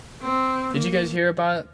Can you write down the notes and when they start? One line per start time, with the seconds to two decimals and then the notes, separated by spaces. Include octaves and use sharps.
0.22 C4
0.74 A#3